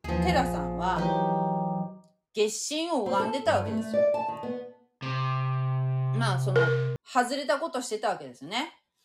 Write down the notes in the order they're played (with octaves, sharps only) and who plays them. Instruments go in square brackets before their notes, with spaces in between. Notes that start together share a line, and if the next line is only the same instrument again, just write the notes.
[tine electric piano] D#2 E3 [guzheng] F3 G#4
[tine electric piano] A#1
[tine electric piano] E3 F#3 [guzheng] D#4 G4
[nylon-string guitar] C4
A4
G2
A3
A3
D5
A5
D#3
B3
[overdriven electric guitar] C3
[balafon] A#4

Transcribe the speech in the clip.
テラさんは、月神を拝んでたわけですよ。まあ、その、外れたことしてたわけですよね。